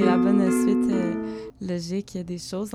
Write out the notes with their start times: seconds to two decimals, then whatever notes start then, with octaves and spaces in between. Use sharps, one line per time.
0.01 B3 F#4 A4 D#6
0.47 B3 F#4 A4
0.92 A3 E4 A4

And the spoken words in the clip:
c'est la bonne suite euh, logique des choses.